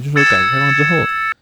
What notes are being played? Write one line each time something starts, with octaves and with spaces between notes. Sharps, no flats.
E6 G#6 A6 C#7 E7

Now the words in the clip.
就说改革开放之后，